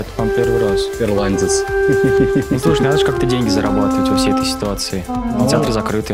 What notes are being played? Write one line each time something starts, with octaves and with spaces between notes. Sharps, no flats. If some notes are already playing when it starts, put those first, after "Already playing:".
G4
F#4
G4
G4
G4
G#4
G4
G4
F4
F#4
C#4
C4
B3
A#3
G#3
A3